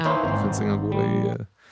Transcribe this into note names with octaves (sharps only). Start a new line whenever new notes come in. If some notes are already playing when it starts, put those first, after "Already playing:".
A#3 C#4 D#4 E4 B4 C5
G#1 C5
G3